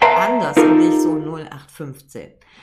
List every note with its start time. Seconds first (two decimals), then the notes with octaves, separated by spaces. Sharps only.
0.02 B4 E5 F5 A5 A#5 C6
0.57 D#4 F4 G4 A4 A#4